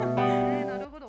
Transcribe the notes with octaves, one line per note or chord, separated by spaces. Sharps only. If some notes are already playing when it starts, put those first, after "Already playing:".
Already playing: B2 A3
G3 B3